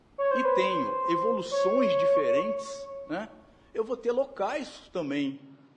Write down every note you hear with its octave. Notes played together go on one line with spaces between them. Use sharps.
C#5
C5
B4
C5
C#5